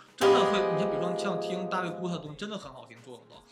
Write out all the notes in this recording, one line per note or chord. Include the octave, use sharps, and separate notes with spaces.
G#2 F3 G#3 B3 G4 G#4